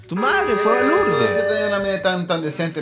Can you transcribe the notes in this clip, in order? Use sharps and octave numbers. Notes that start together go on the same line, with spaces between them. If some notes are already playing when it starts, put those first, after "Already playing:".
G3 G#4
D5